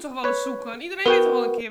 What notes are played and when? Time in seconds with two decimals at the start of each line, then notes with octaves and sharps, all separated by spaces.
0.24 B4 C#5
1.06 B3 F#4 A#4 G5